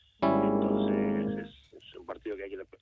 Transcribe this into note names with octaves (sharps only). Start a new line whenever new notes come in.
G#1 G3 G#3 A#3 C#4 E4